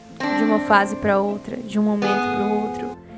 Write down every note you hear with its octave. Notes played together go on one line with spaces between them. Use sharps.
C4 D4
B3 G#4